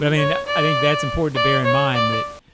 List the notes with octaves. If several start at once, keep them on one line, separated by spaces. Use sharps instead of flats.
C#5
D5
D5
C#5
D5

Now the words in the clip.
But I mean, I think that's important to bear in mind that